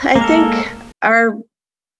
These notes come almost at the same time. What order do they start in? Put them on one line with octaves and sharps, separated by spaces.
A#3 G#3 A#4 A4